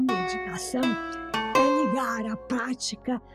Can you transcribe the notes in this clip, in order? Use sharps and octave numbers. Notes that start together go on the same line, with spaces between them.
F#4
E4
A3
C5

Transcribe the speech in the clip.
meditação é ligar à prática